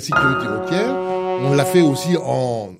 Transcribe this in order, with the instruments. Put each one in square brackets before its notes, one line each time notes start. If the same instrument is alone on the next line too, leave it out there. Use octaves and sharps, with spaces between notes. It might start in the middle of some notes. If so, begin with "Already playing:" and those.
[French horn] F#3 [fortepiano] D#6 F6